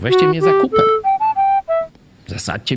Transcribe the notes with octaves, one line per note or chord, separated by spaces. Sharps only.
F#4
G4
A4
G5
A5
G5
E5